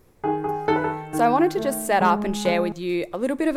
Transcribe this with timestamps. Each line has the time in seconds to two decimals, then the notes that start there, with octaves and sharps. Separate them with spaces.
0.24 D#3 G#4
0.44 G#4
0.68 D#3 A4
0.76 B4
0.84 A4
1.13 D#3
1.57 A3
2.00 G#3
2.45 G#3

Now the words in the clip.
So I wanted to just set up and share with you a little bit of